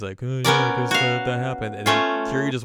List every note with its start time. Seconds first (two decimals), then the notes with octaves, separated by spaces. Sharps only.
0.44 B3 C#4 A#4 D5
0.91 F#4 F5
1.86 A3 C#4 F4